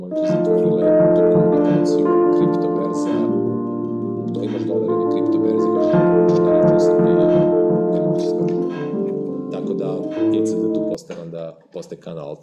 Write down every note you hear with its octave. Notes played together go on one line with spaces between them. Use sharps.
D#4
F3
A3
F3
D#4
F3
A3
F3
D4
F3
A3
F4
D4
F3
A3
F4
D4
A#2
G3
A#2
D4
A#2
G3
A#2
D4
A2
A3
F4
D4
A2
A3
F4
D#4
F3
A3
F3
D#4
F3
A3
F3
D#4
F3
A3
F3
D#4
F3
A3
F3
C4
D3
G3
D3
C4
D3
G3
D3
D#4
A2
A3
A2
D#4